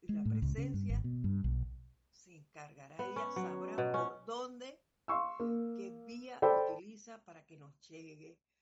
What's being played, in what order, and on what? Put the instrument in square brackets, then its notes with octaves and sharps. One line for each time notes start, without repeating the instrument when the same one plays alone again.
[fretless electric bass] G#3
A2
C#2
C#3
G2
G#1
B2
G2
B1
[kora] B3
C#4
F#3
B2
C#4
[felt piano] F5 C6 C#6 E6
A#3
A4 C5 D5 G5 B5